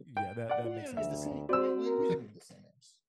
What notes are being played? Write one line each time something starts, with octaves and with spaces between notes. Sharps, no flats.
G5
D5 F#5
D2 E5
C4 F#4 C5 D5 E6
A#4